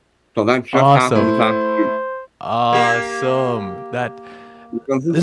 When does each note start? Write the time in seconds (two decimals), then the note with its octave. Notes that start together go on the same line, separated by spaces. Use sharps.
1.15 A3 E4 C5
2.73 A#3 G4